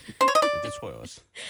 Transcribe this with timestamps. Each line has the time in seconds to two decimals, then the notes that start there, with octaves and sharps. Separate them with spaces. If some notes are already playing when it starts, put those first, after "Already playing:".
0.21 C5
0.28 C#5
0.35 D#5
0.42 D5